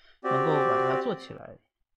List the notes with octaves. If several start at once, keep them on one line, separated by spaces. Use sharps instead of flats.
C4 F#4 G4 D5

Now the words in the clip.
能够把它做起来。